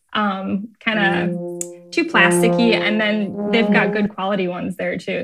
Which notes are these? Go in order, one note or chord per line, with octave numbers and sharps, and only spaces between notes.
F3
F3
G#3